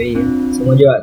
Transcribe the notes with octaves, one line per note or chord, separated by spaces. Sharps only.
C4 D4 F4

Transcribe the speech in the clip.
iya. Semua juga